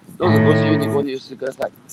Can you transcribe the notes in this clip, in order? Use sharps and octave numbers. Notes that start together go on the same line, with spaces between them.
A2 D#3